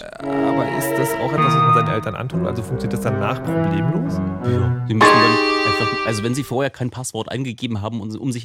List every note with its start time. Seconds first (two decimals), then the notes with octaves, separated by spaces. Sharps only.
0.22 C#3 E4 A#4
1.38 D#3 A#3 D#6
2.31 F#2
2.68 C2
3.05 C3
3.46 E3
4.04 F#2
4.40 B2
5.01 D#4 G4 G#4 C6 C#6 A6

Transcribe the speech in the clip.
Äh, aber ist das auch etwas, was man seinen Eltern antun will? Also funktioniert das danach problemlos? Ja, sie müssen dann einfach, also wenn sie vorher kein Passwort eingegeben haben, um, sich